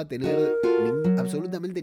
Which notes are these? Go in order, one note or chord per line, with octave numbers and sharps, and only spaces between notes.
D#4 F#4 A#4
F4 F#4 A4
F#3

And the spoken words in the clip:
a tener absolutamente